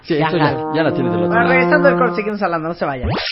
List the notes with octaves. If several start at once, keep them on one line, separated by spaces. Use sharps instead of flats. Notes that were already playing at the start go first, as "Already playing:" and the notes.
D#3
F3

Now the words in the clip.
Sí, ya eso jala. ya, ya la tienes del otro Bueno, lado. regresando del corte, seguimos hablando, no se vayan.